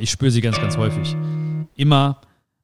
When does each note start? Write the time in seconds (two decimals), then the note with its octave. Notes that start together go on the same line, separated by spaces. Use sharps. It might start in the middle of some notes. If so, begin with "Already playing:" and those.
0.53 D#3 F4 C#5 D5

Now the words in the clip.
Ich spüre sie ganz, ganz häufig. Immer